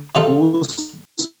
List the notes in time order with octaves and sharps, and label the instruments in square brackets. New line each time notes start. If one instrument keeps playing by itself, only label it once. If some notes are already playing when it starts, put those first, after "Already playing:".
[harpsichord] C3 D#4 F4 A4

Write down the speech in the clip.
curso